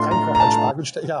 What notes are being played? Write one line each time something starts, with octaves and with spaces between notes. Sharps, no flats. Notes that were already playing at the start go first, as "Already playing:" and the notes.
Already playing: A2 A3 D4 F4 C6
A#5
A#5
A5